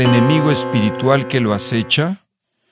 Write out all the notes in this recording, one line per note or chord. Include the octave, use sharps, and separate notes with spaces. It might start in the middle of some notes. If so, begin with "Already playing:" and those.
B2 C4 F#7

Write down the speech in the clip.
enemigo espiritual que lo acecha?